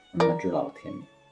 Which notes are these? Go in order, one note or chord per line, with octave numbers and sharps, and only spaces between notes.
A#4 D5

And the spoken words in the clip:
他知道了天命。